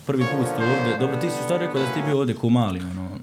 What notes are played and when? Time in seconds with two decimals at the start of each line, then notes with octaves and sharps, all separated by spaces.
0.20 D3 F3 A#3 C#4 C#5
0.58 C5
0.97 D3 G3 B3
1.73 A2 F#3 A#3 C#4 B4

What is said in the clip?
Prvi put ste ovdje. Dobro, ti si u stvari rekao da si ti bio ovdje ko mali, ono.